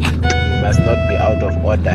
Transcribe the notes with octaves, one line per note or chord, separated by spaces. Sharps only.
D1 B3 F#5
A#1 A2 A#3 E5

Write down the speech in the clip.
Must not be out of order.